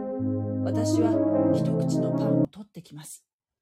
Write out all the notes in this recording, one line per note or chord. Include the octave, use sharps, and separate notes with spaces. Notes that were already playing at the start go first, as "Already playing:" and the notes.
Already playing: G#3 C4
G#2
G#2
G#2 D#4
E4
G#3
C#4
E3
C4
C3 A3
C4
C3
D#4
C3
C#4